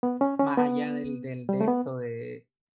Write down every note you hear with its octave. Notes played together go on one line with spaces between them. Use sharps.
B3
C#4
C#4
B3
G3
A3
B3